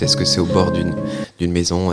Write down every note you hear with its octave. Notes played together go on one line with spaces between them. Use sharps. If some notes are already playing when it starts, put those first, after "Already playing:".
C#3 G#3 D#4 C#5
C#3 G#3 D#4 C5
E3 A3 D#4 C#5